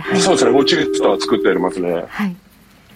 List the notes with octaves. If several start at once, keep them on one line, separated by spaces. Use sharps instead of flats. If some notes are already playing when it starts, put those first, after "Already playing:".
D#4 F4 G4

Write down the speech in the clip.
はい。そうですね、ウォッチリストは作ってありますね。はい。